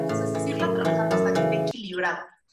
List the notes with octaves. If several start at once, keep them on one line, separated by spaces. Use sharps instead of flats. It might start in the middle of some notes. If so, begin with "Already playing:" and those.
Already playing: E2 C#3 E3
A2
E3
F#2
E3
F#2 A4
C#3 E3